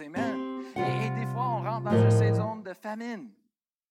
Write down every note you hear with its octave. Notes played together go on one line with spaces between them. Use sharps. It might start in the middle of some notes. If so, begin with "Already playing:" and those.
C4 G4
C3 G3 F4 F#5
A2 F3 G3 A#4 D#5